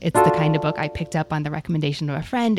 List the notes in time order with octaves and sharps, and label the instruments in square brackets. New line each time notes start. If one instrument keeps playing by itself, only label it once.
[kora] D4 F4 F#4 A4